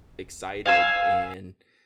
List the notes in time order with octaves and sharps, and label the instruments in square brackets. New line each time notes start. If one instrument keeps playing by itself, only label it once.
[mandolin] F5 G#5 E6